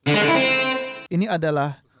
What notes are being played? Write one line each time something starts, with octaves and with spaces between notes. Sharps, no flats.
D3
G#3
D3
E4
C4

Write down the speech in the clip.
Ini adalah